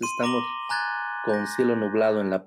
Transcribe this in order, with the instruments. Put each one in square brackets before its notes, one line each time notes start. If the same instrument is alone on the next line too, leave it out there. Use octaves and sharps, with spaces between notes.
[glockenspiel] C6 D#7
A#5 D6 A#6 F#7 G7
G#5 A#5 F#6 G#6 A6
G6 A#6